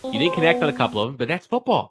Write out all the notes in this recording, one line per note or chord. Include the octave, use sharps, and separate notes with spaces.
C4
C#4
C5
B3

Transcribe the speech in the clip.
You didn't connect on a couple of them, but that's football.